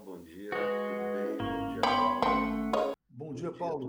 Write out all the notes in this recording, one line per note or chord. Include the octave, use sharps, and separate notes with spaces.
G#3 F#4 B4 D#6
C#4 E4
G1 G#2 A#3 C#4 C#6
B3 G4 C#5 B5 C6
G#1 A3 C4 C#4 F#5
G#4 C#5 D#5